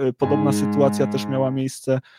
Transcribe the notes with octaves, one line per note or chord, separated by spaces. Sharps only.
G#2 G#3 G#5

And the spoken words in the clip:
E, podobna sytuacja też miała miejsce,